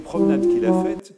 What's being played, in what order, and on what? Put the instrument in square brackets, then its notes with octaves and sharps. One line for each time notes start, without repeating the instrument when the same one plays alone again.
[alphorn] G3 [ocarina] E4
[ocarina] F4
[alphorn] F#3 [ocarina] E4